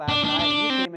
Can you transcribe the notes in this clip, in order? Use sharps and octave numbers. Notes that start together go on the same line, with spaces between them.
D4
D4
D4
C4